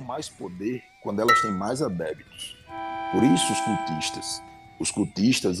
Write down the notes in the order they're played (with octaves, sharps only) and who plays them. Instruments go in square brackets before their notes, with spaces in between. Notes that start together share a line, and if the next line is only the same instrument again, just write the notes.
[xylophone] E6 A#6 B6
[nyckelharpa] E4 G5